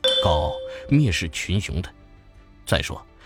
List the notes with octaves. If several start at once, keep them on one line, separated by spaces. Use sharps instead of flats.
C5 G7